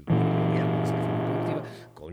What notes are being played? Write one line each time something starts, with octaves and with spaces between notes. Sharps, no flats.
A#2 E3